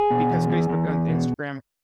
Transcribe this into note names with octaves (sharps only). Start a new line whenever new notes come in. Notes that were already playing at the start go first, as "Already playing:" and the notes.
Already playing: G#4
B2
E2
E2
E2
E2
B2